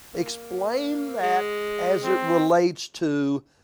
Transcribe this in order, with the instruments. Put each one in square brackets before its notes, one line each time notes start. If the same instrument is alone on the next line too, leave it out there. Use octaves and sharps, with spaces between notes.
[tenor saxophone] A#3
G#3
[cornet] C4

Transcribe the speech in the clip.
Explain that as it relates to